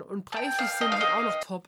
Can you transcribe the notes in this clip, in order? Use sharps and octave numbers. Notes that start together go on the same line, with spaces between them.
A5
G5
F5
D#5
F5
D#5